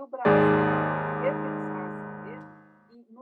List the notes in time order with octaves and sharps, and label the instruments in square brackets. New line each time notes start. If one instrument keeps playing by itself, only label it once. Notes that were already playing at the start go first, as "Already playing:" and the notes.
[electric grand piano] D#2 G#2 G#4 D5